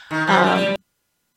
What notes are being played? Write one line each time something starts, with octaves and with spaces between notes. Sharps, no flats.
D#3
F3
G3
G3